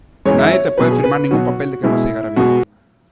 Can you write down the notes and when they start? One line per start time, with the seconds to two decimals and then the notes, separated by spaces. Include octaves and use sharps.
0.25 F#2 E3 G#3 C#5
0.38 E5
0.52 C#5
0.78 B2 F#3 B4
0.91 G#4
1.04 B4
1.31 B2 F#3 F#4
1.83 B2 G#3 E4
2.36 B2 G#3 F#4